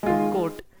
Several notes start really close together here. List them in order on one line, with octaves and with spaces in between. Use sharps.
G#3 F4 D#3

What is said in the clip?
quote,